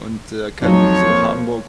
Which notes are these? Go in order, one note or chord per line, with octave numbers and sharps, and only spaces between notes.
F2 F3 F#3 G#3 D#4 C#5
A#3